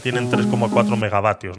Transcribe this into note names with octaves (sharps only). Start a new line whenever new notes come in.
B2
G#3
G#3
G#3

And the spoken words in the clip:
tienen 3,4 megavatios,